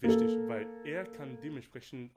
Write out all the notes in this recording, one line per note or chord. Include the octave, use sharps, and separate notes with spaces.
A#3 A4